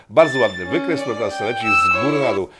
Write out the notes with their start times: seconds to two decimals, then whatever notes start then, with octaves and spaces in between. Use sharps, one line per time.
0.20 A6
0.65 C#4
1.00 D5
1.31 G5
1.64 E6
1.94 E4 C#5